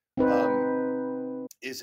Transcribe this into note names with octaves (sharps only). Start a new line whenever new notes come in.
C4 D#4 B4 C5